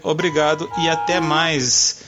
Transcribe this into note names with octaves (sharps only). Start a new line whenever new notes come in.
B5
A#4 G#5
E4 F4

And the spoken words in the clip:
Obrigado e até mais.